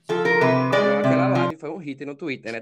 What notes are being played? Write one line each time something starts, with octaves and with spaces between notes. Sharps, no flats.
F3 A4
A#4
C3 B4
G#3 D5
C3
F3